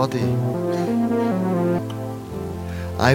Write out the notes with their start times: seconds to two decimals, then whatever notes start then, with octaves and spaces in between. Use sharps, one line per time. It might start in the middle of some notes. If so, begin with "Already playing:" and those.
0.21 B2
0.54 F3
0.87 A#3
1.10 A#3
1.32 F#3
1.54 F3